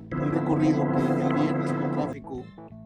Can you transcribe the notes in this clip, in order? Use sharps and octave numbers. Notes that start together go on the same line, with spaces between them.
D3 F3 B3 C4 E4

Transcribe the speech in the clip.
un recorrido que el viernes con tráfico